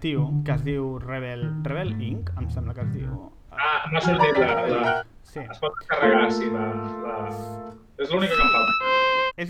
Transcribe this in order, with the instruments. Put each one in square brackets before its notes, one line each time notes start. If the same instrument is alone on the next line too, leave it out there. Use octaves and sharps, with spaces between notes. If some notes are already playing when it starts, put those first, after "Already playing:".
[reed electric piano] D3
[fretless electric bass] D#3
G#2 A3
F2
D#2 A2
G#2 B2 D#3 G3
A#1 C3
[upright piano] F#4 G#5 F6
B4 D5 A#5 D6
E1 F#2 G4 D5 B6
A#4
B2 A#3 F4
A#4 E5 F#5 G5 F6 F#6
[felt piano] A3 A#3 F4 A4
[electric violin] E6
C5